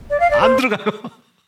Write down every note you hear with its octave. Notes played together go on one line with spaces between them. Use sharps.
D5
F5
D5
C5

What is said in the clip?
안 들어가요.